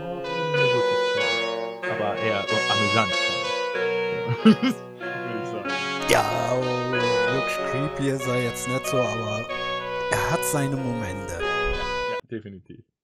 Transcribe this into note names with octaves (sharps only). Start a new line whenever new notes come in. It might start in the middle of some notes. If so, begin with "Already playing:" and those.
Already playing: C#3 F3
B4
A#2 F#3 B4
A#2 F#3 C#5
A#2 F#3
C#5
B2 F#3 C#5
A#2 F3 C#5
B4
B2 F#3 A#4
B2 F#3 G#4
B2 F#3 F4
C#3 F#3 C#4
D#4
A#2 F3
D#4
A#2 F#3 B4
D#5
C#3 F#3
B2 F#3 C#5
B2 F#3 D#5
B2 F#3 C#5
B4
B2 F#3
C#3 F3 A#4
B2 F#3 G#4
B4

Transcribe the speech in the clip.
Oh, Cabin in the Woods ist toll. Aber eher amüsant toll. So. Würde ich sagen. Ja, wirklich creepy ist er jetzt nicht so, aber er hat seine Momente. Ja, ja, definitiv.